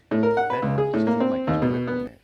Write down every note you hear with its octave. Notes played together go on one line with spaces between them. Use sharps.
A2
A#4
F#5
B4
C#2
G#4
A2
A#3
C4
D#2
B2
B3